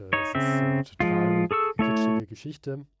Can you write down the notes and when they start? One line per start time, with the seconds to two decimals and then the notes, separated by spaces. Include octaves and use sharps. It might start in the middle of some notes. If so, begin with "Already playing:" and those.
0.13 D#4 C#5
0.35 C#3 C4 E5
1.00 F3 G#3 F4
1.51 G#4 A4 C#6 E6
1.79 A3 E4 C#5